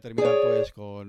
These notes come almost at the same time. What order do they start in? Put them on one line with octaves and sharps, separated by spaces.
G#4 D5 C#5